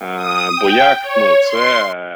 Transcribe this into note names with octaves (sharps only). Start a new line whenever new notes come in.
D#6
G5
C#5
C6